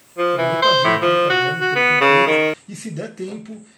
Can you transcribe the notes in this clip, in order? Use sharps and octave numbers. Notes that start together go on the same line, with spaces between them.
F3
E3
C5
A2
F3
F#4
F#4
B3
C#3
D#3